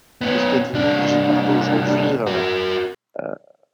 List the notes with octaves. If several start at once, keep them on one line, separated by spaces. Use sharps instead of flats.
B3 C#4
C2 D4
F#4 A#4